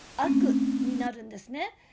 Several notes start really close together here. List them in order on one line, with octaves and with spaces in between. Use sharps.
C#4 C4 A3